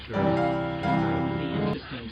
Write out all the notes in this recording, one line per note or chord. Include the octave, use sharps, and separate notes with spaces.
C3 E3 G3 D5
F5
C3 E3 G3 F5
D3 F3 G#3